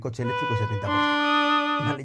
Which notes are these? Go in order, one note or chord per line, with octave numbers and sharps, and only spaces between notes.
B4
D4 C6
D#6